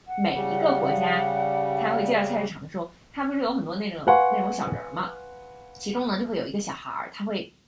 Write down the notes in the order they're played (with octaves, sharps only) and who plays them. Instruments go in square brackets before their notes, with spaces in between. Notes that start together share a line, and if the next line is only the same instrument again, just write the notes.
[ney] F#5
[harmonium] C#3 G3
[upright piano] B4 F5 F#5 G#5 C6 C#6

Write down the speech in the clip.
每一个国家，他会介绍菜市场的时候，他不是有很多那种那种小人儿嘛？其中呢，就会有一个小孩儿，他会